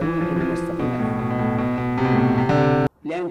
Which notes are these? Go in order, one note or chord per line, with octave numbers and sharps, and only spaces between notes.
E3
F3
E3
F3
B2
A2
B2
B2
A2
B2
B2
C3
B2
A2
B2
C3
D3
C3